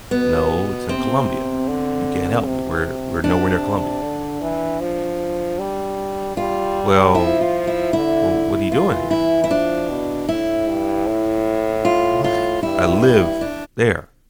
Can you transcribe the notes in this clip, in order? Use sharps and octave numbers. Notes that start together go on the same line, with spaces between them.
B2 B3
C3 C4
D3
C3
C3 D4
D3
E3
F3
G3
G3 F4
F3 E4
F4
E4
D3 E4
E3 F4
E4
E4
F3 D4
B2
A2 E4
G2
A2
F4
F4
G2 E4
E4
D4